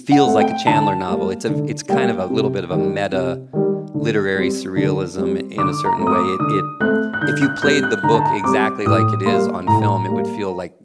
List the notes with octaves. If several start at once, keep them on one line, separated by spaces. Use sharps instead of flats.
F#5
A3 C4
G5
D3 A5
G3 A#3
D3
G3 A#3 G5
C3
D#3 G3
C3
D#3 G3
D3
G3 C4
D3
G3 C4
D3 D6
A#5
A3 C4
D#6
D6
D3 D#6
A3 C4 F#6
F#6
D3 G6
F#6
G3 C4 G6
F#6
D3 A#5
A5
A#5
G3 C4 D6
A2 D#6
G3 A#3 C6
A2 A#5
G3 A#3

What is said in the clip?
feels like a Chandler novel. It's a it's kind of a little bit of a meta literary surrealism in a certain way. It, it if you played the book exactly like it is on film, it would feel like